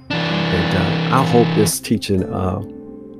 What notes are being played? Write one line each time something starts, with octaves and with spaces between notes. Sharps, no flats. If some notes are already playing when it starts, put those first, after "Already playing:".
E3 D4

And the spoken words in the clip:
And uh, I hope this teaching uh,